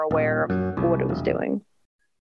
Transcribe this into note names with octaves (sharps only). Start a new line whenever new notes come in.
D#1
F#2
C2
E1